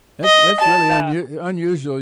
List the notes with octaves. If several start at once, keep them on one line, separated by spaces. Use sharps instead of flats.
D#5
A5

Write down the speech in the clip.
That's that's then, really uh, unu- unusual.